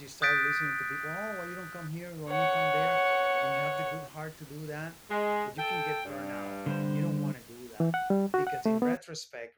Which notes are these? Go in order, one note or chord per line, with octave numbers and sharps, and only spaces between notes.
D#6 F#6 G6 A6 B6 D7
C#5 F#5
G#3
A4 G5
G2
D3 G3 C5
E3
F#5
G3
F#4
F#5
A3
B3